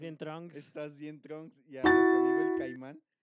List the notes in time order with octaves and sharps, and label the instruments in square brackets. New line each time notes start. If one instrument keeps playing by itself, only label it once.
[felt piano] E4 F#4 A6